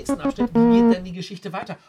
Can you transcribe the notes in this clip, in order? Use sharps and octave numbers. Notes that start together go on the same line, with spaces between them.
C#4
C#4
B3
A#3